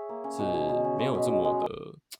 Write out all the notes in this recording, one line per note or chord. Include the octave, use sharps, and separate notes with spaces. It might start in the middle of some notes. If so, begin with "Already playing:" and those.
Already playing: G#4 C#5 E5
A#3
C#4
B2
B2
B2
C#4
G#3
B2
B2
G#3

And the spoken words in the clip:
是没有这么的，